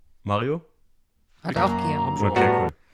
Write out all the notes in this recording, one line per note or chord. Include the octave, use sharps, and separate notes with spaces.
F#2 A#3 A#5
A2 G3 B3 F#4